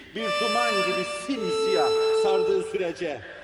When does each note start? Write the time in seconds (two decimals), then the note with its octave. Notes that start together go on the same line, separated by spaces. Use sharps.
0.20 D5 E7
1.39 A4 E6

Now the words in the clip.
bir duman gibi simsiyah sardığı sürece